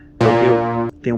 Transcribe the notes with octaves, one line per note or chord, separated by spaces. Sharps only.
A#2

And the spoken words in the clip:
É o que eu tenho